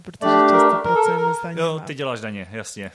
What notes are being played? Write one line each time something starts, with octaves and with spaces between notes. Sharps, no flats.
A3 D4 G4 D5
A#4
A#4
A4
A#4
A#4